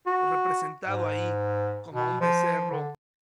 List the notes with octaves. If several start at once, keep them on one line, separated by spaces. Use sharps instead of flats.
F#4
G#2
B2
F3
D3